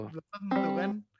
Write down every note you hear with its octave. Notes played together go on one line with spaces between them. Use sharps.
G3 C4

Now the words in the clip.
belum tentu kan